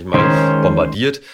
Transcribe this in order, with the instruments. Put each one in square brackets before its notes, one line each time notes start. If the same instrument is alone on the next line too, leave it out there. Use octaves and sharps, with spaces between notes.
[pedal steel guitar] D#3 G#3 C#4 C5